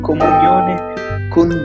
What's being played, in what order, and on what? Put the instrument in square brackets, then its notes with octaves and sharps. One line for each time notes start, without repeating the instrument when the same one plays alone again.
[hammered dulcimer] A4 D#5 G5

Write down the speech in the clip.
comunione con